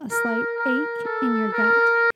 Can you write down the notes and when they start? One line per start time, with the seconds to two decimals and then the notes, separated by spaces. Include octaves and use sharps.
0.11 A#4
0.58 A#4
1.05 A4
1.53 A#4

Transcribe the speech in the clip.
a slight ache in your gut